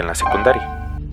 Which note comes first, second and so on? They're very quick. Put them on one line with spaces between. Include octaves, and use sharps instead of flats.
C6 G5 F#5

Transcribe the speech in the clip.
en la secundaria.